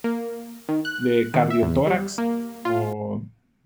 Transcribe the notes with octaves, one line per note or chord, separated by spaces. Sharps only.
A#3
D#3
F#6
D#3
E5
E2
G3
A#3
F4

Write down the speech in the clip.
de cardiotórax o,